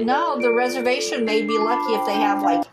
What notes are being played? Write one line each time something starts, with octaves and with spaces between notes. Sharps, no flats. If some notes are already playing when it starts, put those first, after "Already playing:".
Already playing: F4 A4
D5
F4 D7
F4
A4
D4 C7
D6
F4
A5
B5
C5
G5
D4 G5
D4 F5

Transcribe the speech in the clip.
it. No, the reservation may be lucky if they have like